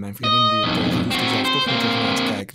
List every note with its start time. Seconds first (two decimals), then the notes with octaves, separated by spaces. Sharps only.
0.24 D#5
0.64 B1 F2
1.11 C4 F#4
1.45 C5
1.67 A#3 C4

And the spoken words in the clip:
Mijn vriendin ja. wierp tegen, je hoeft er zelf toch niet tegenaan te kijken.